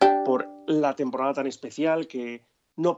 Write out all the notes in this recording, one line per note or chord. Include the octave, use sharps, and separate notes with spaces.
D4 G4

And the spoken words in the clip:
por la temporada tan especial que no